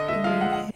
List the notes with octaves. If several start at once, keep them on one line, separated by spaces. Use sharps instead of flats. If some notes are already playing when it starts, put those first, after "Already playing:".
Already playing: D3 D#5
E5
F3 G#3 F5
F#5
F#5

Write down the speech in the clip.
Ouais.